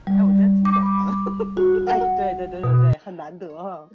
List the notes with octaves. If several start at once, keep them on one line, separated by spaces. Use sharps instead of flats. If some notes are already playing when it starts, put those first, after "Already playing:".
G3
D6
B5
F#4
F#5
B2